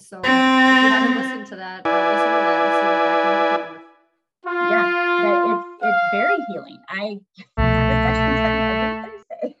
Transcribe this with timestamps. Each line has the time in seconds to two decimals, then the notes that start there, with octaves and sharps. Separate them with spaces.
0.24 C4
1.85 E4 B4 D5 G#5
4.44 F4
5.82 F5
7.58 C2 B2 F3 A3